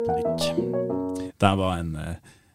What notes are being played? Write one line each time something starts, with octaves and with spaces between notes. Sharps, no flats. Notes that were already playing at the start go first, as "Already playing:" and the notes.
Already playing: A#3
F#5
E2 E5
D5
B2 F#3 A#3
C#5
F#2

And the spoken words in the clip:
på nytt. Det var en, eh,